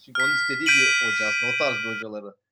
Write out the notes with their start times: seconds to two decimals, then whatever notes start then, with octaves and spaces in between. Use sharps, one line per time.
0.15 F6 B6
0.66 G6 B6 D7 D#7 F#7